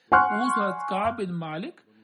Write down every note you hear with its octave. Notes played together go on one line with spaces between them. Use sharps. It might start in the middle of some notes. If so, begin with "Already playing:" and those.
F#5 G#5 C6 C#6 F6 F#6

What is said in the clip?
kuhusu kaab bin malik